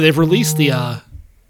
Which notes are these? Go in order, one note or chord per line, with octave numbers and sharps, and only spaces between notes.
D#3